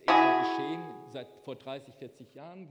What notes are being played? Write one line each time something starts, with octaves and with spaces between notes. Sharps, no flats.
E4 F#4 G#4